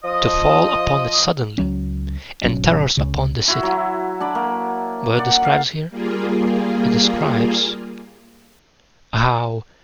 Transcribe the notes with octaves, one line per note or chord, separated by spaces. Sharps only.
F3 D#5 D#6
C#2 F#3 C#4
G#1 B2 F#3 C#4
C#2 C#3
E4 F#4 E5
F#3 E4
D4 D5 B5
A#3
D5 F#5
F5
G3 A#3 F4 G#4